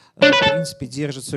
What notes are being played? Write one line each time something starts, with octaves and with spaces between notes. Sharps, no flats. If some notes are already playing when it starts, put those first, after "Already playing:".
D4 C#5
B4
A4